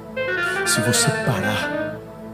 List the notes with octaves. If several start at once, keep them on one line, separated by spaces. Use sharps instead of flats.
C5
F#4
F4
F#4
G4
F4
D#4
B3
A#3
A3
A3
G3
F#3
C4
D4
D#4